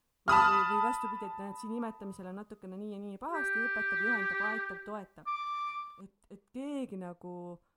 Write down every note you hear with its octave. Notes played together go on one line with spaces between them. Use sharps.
A5 B5 D#6 F6
G4
D6